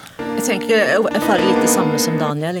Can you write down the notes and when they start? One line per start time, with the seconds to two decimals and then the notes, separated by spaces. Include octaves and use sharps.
0.19 A#3 D4
1.11 D4
1.22 B3 D#4
1.35 B3
1.38 A#3 D4
1.56 G#3 B3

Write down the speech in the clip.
Jeg tenker, jeg erfarer litt det samme som Daniel.